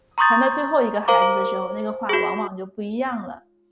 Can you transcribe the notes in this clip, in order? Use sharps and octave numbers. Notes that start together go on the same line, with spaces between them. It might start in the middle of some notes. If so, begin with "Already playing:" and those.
A#5 C6 C#6 D#6 G6 A6
A#4 C5 F5 A#5 D6
C5
F#4 G#4